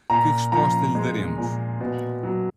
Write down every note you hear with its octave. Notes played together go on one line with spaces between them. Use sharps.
A#2 A#5
F3 A#5
G#3
A#2
B2
F#3